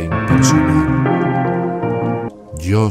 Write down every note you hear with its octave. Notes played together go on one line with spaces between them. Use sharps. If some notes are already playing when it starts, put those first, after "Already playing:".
Already playing: D5
A2
C3
D#3
D#3
C3
F3 G4
C3
F3 A#4
F3
A#2 A#4
A#2